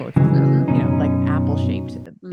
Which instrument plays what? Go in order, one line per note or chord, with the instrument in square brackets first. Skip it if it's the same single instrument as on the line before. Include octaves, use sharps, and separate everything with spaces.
[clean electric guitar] C#3 E3 F#3 G#3
F#2 B2 C#4 D#4